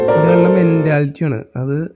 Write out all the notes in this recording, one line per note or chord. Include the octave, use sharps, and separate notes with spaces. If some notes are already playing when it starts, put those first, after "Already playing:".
Already playing: A2 F#4 A4 C5
A#4 D5
A4 C5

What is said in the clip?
ഒരാളുടെ മെന്റാലിറ്റിയാണ് അത്